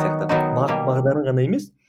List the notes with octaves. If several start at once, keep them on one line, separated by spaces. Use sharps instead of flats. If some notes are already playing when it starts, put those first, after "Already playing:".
Already playing: D#3 F#3 B3 D#4 F#4
D#3 F#3 B3 D#4 F#4
B2 G3 A#3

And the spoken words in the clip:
сияқты. Бағыт бағдарын ғана емес